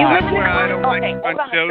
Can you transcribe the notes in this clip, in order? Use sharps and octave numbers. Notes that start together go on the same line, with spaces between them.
C#2 F#2 A2 D#4 G4 A#5
C2 B4 E5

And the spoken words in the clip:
You that's live in a where I don't okay, like hold run on a shows